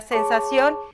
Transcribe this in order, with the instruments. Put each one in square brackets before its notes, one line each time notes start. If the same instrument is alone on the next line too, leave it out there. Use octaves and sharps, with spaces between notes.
[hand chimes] G#4 C#5 A5 C#6 D6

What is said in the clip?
sensación